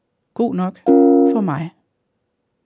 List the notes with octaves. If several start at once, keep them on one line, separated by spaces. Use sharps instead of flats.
C#4 F4 A#4 F5